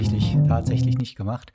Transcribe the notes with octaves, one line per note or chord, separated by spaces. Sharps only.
F1 G#2
F1 B1 F3
D3 B3
F1 E2
B2 C4